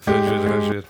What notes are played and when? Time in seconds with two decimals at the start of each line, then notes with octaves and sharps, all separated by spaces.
0.07 G#3 G4
0.27 G#3
0.46 G#3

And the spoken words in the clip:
Vamos ver, vamos ver.